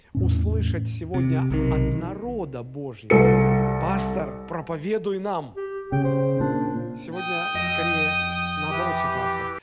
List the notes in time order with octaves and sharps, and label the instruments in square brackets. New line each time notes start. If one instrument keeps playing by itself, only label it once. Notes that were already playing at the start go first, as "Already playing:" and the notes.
[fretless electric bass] E2 A2 C#4
[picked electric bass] C3
B1 C3 D#3
[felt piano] C2 A4 C#7
[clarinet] G4
[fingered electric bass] C#3 [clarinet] G5
[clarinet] C5
[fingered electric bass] A#2 [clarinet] D4
[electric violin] G5 D#6
[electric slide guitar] F2 D#5
[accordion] E3 G4